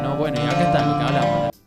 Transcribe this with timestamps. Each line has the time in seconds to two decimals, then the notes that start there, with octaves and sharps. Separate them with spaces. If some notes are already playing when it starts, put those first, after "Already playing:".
Already playing: D3 F3 B3
0.36 D3
0.50 F3
0.79 D3
1.08 F3
1.22 G3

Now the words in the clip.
¿no? Bueno, y acá está lo que hablamos, la